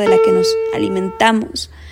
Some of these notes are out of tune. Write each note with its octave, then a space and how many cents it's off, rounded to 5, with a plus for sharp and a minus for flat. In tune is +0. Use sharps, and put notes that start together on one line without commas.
A4 +25